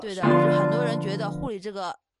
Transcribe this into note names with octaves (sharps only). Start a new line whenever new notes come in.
D3 F3 B3 F4 A5 C6